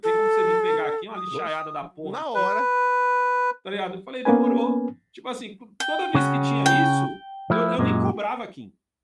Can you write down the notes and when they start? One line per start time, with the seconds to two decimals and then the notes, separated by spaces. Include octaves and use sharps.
0.03 A4
1.15 D#6
2.35 B4
4.25 A#3 B3 C#4 B4 G#5
5.80 G5
6.15 C#3 C#4 F#4
6.66 G5
7.50 F3 A3 E4
7.78 F#2 A#2 G#3